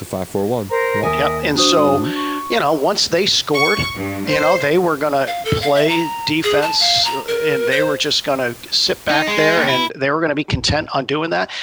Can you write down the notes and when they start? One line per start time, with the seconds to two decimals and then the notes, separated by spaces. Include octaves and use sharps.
0.70 A#4 C5 A#5
1.03 D#2 A#4 E5 G#5 D#6
1.56 D4 F#4 C5 D#6
2.16 C#6
3.54 C#6
3.96 G2
4.29 C5
5.27 F5
5.45 A4
5.62 F5
5.75 E5
5.89 A#5
6.44 G#4
6.62 A5
6.81 F5
7.05 A#5
7.28 A#4
7.71 C5
9.10 D#4
9.27 G#3
9.57 D#2
9.68 E4